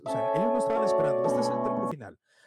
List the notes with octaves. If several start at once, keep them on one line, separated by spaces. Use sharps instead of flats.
C#4 A4 E5
A3 F#4 C#5 D5
B2 D3 A3 C#4